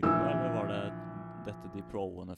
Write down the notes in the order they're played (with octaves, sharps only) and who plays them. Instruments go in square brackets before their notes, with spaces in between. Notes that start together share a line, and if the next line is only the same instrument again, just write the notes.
[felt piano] A#1 E3 E6